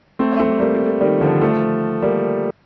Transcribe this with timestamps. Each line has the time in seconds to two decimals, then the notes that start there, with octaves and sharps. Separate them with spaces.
0.19 A3 C4
0.39 A3 C4
0.60 G3 A#3
1.01 D#3 G3
1.21 D3 F3
1.41 F3 A3
2.02 G3 A#3